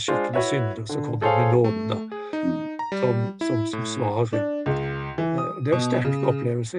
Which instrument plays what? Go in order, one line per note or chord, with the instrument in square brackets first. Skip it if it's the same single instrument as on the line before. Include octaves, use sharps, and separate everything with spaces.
[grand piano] G#3 D4 F4 C5
E4 F#4 B4 C#5 E5
D3
G#4 A4 C5 C#5 F5
[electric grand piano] A3
G#4
D#4
A#5
G3
E4
A2
[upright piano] D4
C#2
E3
D#6
B2
C#3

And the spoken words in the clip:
skikkelig syndere, så kom de med nåden da, Mm. som, som, som svaret. Eh, det er jo sterke opplevelser